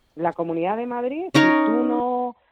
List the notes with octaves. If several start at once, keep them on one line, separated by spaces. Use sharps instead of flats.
C#4 D#4 A#4 C#5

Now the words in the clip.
La Comunidad de Madrid, si tú no